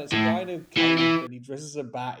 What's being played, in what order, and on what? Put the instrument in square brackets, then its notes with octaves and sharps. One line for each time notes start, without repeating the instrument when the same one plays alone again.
[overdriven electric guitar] A2
E3
E3